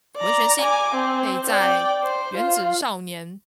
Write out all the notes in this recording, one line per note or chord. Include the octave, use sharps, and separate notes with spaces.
D5 A#5
G#5 D6
C4
D5 G5
C5
F4